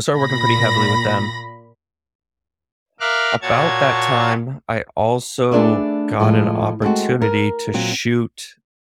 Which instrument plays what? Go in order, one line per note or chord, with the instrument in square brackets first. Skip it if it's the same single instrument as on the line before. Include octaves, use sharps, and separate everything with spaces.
[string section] A#2 B5 A#6
[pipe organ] A#4 E5 F5 D6 F6 F#6
A#2 F#4 C#5 A5 G#6
[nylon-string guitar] A3 B3 D4 G#4 D5 E5
A2 F3 G#3
G#3 A3 C4 F#4
A#4
A#2 F#3 C4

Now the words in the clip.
started working pretty heavily with them. About that time, I also got an opportunity to shoot